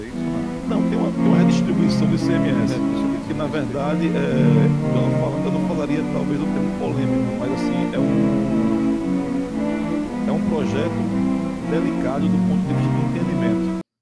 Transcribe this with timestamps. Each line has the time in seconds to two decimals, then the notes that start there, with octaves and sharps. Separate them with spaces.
0.11 E3 G3 B3
0.63 F3 A3 C4 E4
1.15 C#3 F3 A#3 C#4
1.68 C3 F3 G#3
2.19 C3 E3 G#3 C#4 E4
2.72 D#3 G#3 C#4 E4
3.25 A2 F#3 B3 D4
3.77 F3 A#3 D#4
4.29 D3 F#3 A#3
4.82 C3 D#3 G3 A#3
5.34 C#3 F#3 A#3 D#4
5.86 D3 F#3 B3 D4
6.39 E3 G3 B3
6.91 B2 G#3 C4
7.43 F3 A#3 D4
7.96 C3 E3 G#3 C#4 E4
8.47 C#3 E3 A3 C#4 E4
9.00 C#3 F#3 B3
9.52 E3 A3 D4
10.05 F3 G#3 B3
10.57 A2 E3 G3 A#3
11.10 E3 G3 C4
11.62 F3 A#3 C#4 E4
12.14 A2 F#3 A#3
12.66 C3 D#3 G3 A#3
13.19 F#3 B3 E4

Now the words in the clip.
É isso ou não? Não, tem uma, tem uma redistribuição do ICMS. Redistribuição, que, na verdade, é, eu, não falo, eu não falaria talvez o termo polêmico, mas assim, é um, é um projeto delicado do ponto de vista de entendimento.